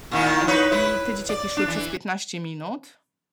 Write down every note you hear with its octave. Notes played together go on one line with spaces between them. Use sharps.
A#2 D#3 E4
D#4 B4 C#5
E4 B4
D5
D4
E3